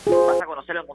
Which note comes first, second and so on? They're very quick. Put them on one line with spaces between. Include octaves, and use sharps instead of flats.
G#4 F4 C5